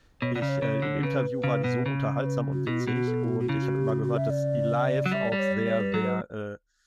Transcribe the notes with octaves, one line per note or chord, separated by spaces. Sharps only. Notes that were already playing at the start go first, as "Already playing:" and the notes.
B2 C#5
B2 D5
C#3
C#5
C#3
D3
C#3 B4
C#3
B2
C#3
C#5
B4
F#4
B2 E4
F#4
B2
F#4
A4
E4
F#4
F#4
C#3 E4
F#4
G4
F#4
F#4
E5
D5
F#3
G3 E5
D5
G3
C#5
C#5
B4
F#3 A4
B4